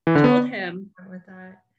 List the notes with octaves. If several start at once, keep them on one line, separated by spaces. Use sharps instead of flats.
E3
D3
B3